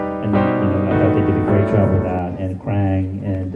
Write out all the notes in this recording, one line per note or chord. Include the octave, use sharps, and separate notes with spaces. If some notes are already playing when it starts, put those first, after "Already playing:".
Already playing: G3 D#4 G4 B4
B2 G3 D#4 G4 C5
D#3 A3 D#4 F#4 B4
G2 F#3 A3 E4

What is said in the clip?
and you know I thought they did a great job with that, and Krang and